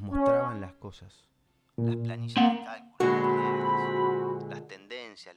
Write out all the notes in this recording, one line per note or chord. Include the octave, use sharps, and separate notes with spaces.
C#4
A#2
A#3 C4 F#5
A#2 D3 G#3 C4 F#4 B5